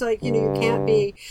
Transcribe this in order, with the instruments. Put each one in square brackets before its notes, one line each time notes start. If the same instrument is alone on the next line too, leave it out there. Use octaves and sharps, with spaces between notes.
[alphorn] G2 [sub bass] C#3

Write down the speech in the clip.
like you know you can't be